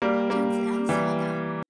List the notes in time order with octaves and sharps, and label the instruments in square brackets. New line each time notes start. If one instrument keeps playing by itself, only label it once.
[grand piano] G3 A#3
G3 A#3
E3 G3